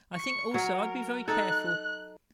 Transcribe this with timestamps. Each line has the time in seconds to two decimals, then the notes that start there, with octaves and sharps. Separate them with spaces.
0.15 C#6
0.54 F#3 A#4
1.28 D#4 A4 F#6